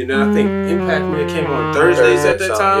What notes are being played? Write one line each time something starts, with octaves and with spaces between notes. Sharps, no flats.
G#3
G3
F#3
F3
D#3
D3